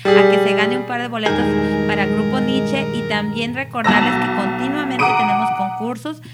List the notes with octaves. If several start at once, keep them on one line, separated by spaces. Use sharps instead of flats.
G3 G#4
E2 G2 D#3 G#3 D#4 G#4 A#4 G6
B1 A5 E6 A#6
F#5 A#5 D6 D#6 D7 D#7